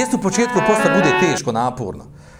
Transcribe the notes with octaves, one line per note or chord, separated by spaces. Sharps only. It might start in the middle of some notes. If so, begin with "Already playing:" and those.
Already playing: A5
B3
A3
C#4
B5
F#4 A5
A5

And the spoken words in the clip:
Jeste u početku posta bude teško, naporno,